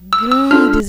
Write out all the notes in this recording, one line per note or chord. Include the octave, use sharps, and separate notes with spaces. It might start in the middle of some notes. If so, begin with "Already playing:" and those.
E6
E6
D4 F4 A4 F6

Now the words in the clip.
grandes